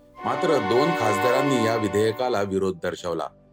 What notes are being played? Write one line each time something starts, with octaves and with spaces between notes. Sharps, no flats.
D4 F#4 A#4 C6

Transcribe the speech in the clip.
मात्र दोन खासदारांनी या विधेयकाला विरोध दर्शवला.